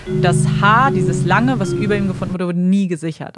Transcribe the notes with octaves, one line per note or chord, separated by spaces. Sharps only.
C3 D#3 G#3 F#4
C#3 F#3 C#4 F#4
A#2 F#3 C#4 F4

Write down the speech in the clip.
das Haar, dieses lange, was über ihm gefunden wurde, wurde nie gesichert.